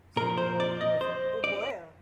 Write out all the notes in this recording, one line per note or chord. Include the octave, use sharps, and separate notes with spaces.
A#2 F3 A#4
C5
D5
D#5
C5
D5